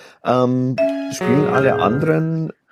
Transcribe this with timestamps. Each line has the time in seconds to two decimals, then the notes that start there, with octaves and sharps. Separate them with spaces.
0.78 C#4 E5 G#5
1.21 E2 G#2 B2 F#3 G#4
1.54 F6 G6